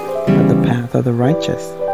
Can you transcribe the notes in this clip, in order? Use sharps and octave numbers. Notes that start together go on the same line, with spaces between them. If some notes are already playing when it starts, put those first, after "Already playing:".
Already playing: G#4
C#3 E3 G3 B3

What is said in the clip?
but the path of the righteous